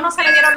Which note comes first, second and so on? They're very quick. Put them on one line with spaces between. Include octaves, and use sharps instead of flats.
E7 C#7 G#6